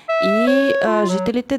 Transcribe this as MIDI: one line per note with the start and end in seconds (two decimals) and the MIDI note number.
0.09 0.46 76
0.47 0.83 73
0.87 1.05 65
1.09 1.27 54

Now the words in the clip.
и а, жителите